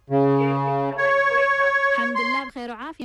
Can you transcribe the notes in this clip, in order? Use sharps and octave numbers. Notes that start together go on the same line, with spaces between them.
C#3
C#5
C6